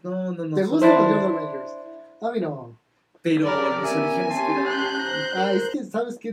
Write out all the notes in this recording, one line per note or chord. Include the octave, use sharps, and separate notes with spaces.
D4 E4 C5
F#3 D4 G4 A#4 D5
B3 C#4 A#4 E5 G#5
C#4 G4 A5 C6
F#6 G6
C5 A#5
A#4